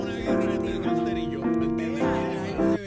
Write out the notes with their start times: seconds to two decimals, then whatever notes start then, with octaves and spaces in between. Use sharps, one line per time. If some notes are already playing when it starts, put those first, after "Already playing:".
Already playing: A#2 G3 C4 E4
0.26 A#2 G3 C4 E4
0.84 E3 A#3 F4
1.42 E3 A#3 F4
2.00 G2 E3 G3 C4 E4
2.58 E3 G3 C4 E4